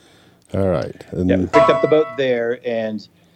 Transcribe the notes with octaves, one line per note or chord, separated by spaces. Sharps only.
E5 B5 C#6